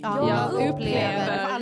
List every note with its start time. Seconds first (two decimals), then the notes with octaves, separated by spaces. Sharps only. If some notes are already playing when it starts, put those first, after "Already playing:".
Already playing: D3
0.09 C4
0.21 A#2
0.33 D3
0.57 A2 C4
0.80 C4
0.92 A2 C3
1.04 C4